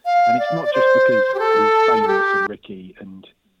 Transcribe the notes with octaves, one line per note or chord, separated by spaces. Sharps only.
F5
D5
D5
C5
G4
A4
A4
G4